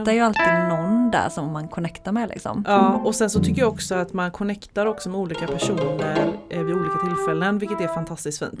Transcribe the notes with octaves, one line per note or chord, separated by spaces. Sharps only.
E4 A5
G#3 A3 B3 F#4
C5 G5 A5
F2 D3 F3 G3
G4
D5 F#5
A#4 A#5
C#3
C2 D#5
C#3 C5
G2 D#5
E3 G#3 C#4 D4
G4
E4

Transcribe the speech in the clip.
hittar ju alltid någon där som man connectar med liksom. Ja, och sen så tycker jag också att man connectar också med olika personer eh, vid olika tillfällen, vilket är fantastiskt fint.